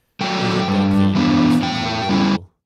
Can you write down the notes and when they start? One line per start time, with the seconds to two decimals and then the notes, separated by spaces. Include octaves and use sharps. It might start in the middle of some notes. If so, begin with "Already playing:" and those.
0.21 F#3 A3 G5
0.68 G2
1.15 E3 B3 D4
1.62 A2 G5
2.09 G3 C#4 E4